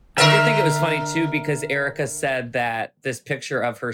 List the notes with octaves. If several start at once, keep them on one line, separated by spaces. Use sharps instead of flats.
D3 A#4 E5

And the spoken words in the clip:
I did think it was funny too because Erika said that this picture of her